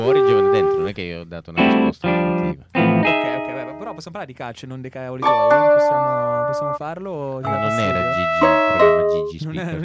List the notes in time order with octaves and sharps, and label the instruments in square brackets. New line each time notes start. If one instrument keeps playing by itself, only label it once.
[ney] G4
[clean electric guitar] G3 A3 C4 D4 E4 F#4
F3 G3 D4
A2 E3 F3 B3 C4
D#4 G#4 E5
[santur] D5 A5 C#6 D6
D4
[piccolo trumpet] E5 [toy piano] G#5 E6
[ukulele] D#4 C#5 [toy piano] C6
[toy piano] G#4 C6 [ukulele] D#5